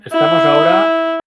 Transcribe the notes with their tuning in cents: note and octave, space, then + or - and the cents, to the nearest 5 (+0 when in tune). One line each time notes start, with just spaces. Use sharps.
E4 -10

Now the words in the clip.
Estamos ahora